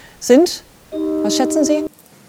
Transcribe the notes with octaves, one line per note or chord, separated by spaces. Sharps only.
D#4 G4 D#5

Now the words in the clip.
sind, was schätzen Sie?